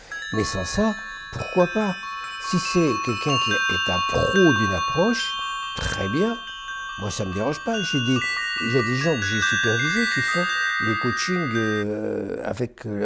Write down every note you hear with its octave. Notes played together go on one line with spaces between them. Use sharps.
E6 G#6
A6
C#6 G#6
E6
C#6 A6
G6
C#6
E6 D#7
G6
E6
C#6
E6
C#6
C#6 E7
C#6
E6
C#6 F7
G6
C#6
C#6
C#6
G6
C#6
C#6
C#6
G6 G7
D6
D6
G6
G6
D6
G6 F#7
G6
D6
D6
D6
D6
F#6 F7
F7
F#6
F7
D6
B6
D6 A#6
D6
D6
D6 G#6
F#6 G#6
D6 G6
D6 G#6
C7
D6
B6
D6 A#6
D#6 B6
G6
G6
G6 C7
G6
D#6
G6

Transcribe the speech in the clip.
Mais sans ça, pourquoi pas? Si c'est quelqu'un qui est un pro d'une approche, très bien, moi ça ne me dérange pas, j'ai des, il y a des gens que j'ai supervisés qui font le coaching euh, avec, euh,